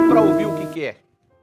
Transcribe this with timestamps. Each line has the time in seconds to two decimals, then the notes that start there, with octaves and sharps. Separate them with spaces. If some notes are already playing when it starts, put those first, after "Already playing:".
Already playing: E4 E5
0.09 D#3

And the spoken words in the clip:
para ouvir o que quer?